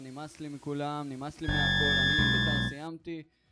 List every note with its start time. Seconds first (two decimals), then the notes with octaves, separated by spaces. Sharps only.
1.48 F#1 G#6 A6
2.18 B1 B2 G#3